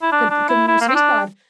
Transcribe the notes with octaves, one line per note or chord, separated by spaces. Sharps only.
E4
D4
D4
E4
E4
A#3
C4
D4